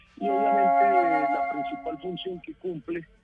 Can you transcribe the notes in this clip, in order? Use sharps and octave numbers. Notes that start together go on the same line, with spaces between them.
C#4 F5